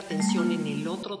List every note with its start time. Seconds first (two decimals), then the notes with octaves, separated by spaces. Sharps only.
0.11 G3
0.20 A3
0.29 A#3
0.38 F4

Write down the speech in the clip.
atención en el otro